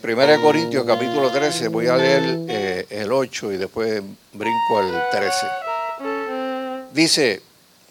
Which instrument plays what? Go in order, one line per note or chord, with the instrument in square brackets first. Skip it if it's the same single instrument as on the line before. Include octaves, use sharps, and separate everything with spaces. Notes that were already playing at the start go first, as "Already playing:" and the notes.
[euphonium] A#2 [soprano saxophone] A#4
[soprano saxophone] F4
[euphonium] E3
[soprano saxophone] A4
F#4
[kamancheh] A#5
B4 F#5
C#5 F#5
A#4 E5
C#4 A4
C4